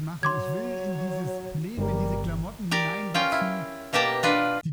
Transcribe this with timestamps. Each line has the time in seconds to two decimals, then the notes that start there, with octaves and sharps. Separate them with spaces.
0.23 F#3 C#5 C6 D6 G#6
1.78 G1 G3 A#3
2.71 G4 A#4 D5
3.14 C#4 F4 G5
3.32 E4
3.93 B2 A#3 G4 G5 A5 A#5
4.23 D4 F4 B4